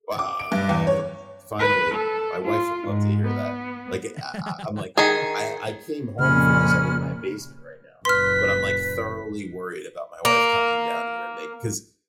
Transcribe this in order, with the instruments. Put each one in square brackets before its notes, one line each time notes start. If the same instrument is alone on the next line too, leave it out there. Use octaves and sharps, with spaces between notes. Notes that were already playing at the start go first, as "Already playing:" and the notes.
[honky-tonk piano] D6
D7
G2
E2
C#5
[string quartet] B4
A4
F4
G#2
B3
[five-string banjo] D#3 G#4
[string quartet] F2 A#2 [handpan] C#3 [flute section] C#4 B5 F6
[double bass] F#1 A#2 [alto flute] B4 [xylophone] C6 F6 [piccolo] B6
[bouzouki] A#3